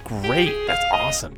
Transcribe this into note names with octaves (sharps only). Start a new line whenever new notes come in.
G4
G#4
F5
D#5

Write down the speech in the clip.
Great, that's awesome.